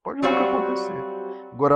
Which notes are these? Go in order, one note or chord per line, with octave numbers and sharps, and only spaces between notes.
F#3 G3 C4 F#4 F5